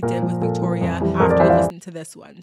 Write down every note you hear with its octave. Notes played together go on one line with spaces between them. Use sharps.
A#2 A#4
F3
A#2 A4
F3
F2
E3 G3
F2 A#4
A#4 D5
E3 G3 C5 E5
D5 F5